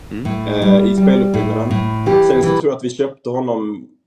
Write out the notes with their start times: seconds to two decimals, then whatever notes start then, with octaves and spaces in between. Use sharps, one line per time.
0.25 A2
0.62 G3
0.98 G3
1.34 A2
1.71 A2
2.06 E3 G4
2.42 E3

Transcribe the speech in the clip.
Mm. Mm. Eh, I speluppbyggnaden. Sen så tror jag att vi köpte honom